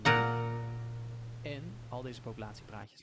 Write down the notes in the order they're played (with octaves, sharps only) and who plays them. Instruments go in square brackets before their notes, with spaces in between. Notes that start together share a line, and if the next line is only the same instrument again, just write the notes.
[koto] A#2 A#4 F#5